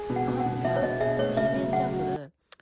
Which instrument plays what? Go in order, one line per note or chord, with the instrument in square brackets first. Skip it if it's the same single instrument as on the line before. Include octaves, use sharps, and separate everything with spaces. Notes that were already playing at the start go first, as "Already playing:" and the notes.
Already playing: [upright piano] G#4
B2
[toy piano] F#5
[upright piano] B2
[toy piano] F#5
[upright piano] B2
[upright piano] B2 [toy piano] E5
[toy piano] C#5
[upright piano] B2 [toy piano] D#5
[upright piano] G#4 [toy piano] E5
[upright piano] A3 [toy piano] C#5
[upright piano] C#3 [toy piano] E5
[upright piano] F#3
[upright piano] C#3 [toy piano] F#5
[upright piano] F#4